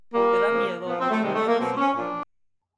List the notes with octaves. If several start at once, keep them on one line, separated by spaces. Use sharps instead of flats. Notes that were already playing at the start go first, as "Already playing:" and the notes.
A#2 G3 A#3
C#3 F3
A#2 F3 B3
C4
A3
C3 D#3 G3 G#3
A3
A#3
B2 F#3 C4
C#4
A#2 F3 D4